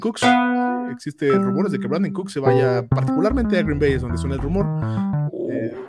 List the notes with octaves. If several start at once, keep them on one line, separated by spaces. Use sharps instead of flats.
B3 F5
G3 E6
B2 G4 B4
C3
C4
B1
G#3
E1
D#1
E2
G1
D#3
A2
G3
D3